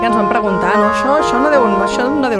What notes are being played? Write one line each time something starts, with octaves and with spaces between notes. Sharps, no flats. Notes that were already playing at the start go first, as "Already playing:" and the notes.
Already playing: F4
G#3
G#3 A#4
D#5
G#4 C#5
F4 A#4
G#3
C#4